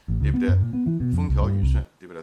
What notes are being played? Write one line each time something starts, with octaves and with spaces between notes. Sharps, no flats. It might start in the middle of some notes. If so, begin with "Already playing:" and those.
A1
C#2
B3
F#2
A#2
B3
E3
B2
F2
C2
G2
C2